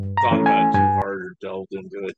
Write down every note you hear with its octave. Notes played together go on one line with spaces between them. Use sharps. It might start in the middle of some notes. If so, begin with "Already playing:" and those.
Already playing: G2
A#5
E3 A3 C#4
G#5
G2 G#5